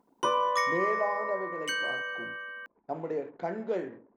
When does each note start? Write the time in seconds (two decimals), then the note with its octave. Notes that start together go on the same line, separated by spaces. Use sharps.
0.23 B4 D5 C6
0.56 D6 A#6 C#7
1.68 G6 C#7 F#7